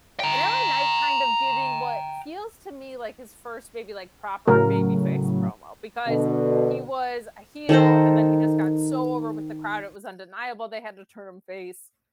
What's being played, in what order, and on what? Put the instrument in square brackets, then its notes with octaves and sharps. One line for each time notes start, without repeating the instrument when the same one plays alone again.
[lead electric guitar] G5 A#5
[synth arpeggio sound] A2 C#3 F#3 [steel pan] A#4
[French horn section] B2 D3
[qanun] D#3 A4 A#4 C5